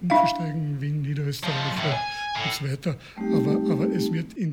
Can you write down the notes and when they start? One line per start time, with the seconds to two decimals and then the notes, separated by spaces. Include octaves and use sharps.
0.10 D4 E4 E5 F5
1.44 F3 G#3
1.77 C#2 A2
1.92 G#5
2.36 A2
3.17 G3 A3 C4 D#4 G4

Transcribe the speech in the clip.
umzusteigen, Wien, Niederösterreicher und so weiter. Aber, aber es wird in